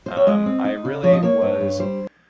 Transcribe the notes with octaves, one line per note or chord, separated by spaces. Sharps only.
C5
C#5
G#3 D#5
C4
D#4
C#3
F3 C#5
D#5
A#3 C#5
G2
G2
G3 C5